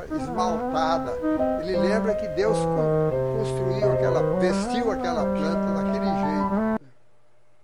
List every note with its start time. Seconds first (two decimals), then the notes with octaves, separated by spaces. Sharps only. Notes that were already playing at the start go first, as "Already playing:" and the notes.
0.10 D#4
0.19 C4
0.27 B3
0.35 A3 B4
0.60 B3
0.69 C4
1.05 B4
1.22 D#4
1.38 C4 D#5
1.73 G3 C5
2.08 D#5
2.42 E3 C5
2.77 D#3 D#5
3.11 C3 C5
3.82 C3 D#5
3.93 C5
3.98 C3
4.05 B4
4.16 D#3 C5
4.33 F#3
4.50 G3
4.67 B3
4.84 C4
5.03 B3
5.19 G3 C5
5.54 D#5
5.88 E5
6.06 G5
6.23 A5
6.40 B5
6.50 G3
6.57 A3